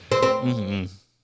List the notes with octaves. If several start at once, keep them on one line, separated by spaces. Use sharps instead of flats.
C4
C4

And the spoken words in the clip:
mm